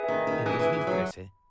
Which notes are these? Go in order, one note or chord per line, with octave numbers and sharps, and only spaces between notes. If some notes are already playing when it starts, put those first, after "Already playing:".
Already playing: G#4 B4 E5 G#5
D#3
D#3
E3 G#4 B4 E5 G#5
E3
E3
F#3